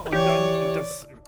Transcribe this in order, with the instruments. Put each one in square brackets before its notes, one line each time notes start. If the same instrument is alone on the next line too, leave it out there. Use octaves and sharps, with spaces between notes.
[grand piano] E3 [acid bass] G4 [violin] C#5 [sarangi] D5